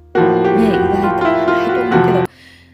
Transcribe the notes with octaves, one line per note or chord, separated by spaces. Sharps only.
A2 F3 A#3 F#4
G4
F#4
F4
F4
E4
F4
F#4
F2 C3 F3 F#4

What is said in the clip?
ね抱いた。まあないと思うけど